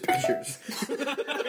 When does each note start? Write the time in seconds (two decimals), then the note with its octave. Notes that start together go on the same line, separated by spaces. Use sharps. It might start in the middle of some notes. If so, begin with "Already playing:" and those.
0.08 F#5
0.24 E5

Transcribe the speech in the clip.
pictures.